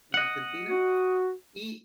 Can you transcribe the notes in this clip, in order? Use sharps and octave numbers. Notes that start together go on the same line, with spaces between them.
D#5 F#5
F#4